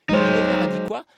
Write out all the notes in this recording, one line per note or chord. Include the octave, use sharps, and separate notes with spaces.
F#3 G#3 D#4 C5 C#5